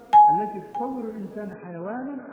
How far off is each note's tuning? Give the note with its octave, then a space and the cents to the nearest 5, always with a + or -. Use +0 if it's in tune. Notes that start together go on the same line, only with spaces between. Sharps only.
G#5 +15
G#5 -25